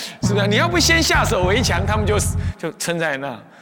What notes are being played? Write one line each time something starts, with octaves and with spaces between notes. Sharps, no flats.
A#2 F3 G#3 B3
D2 G2
G1 F#2
F#1 E2 A#2 F#3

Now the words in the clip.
是不是？你要不先下手为强，他们就就撑在那。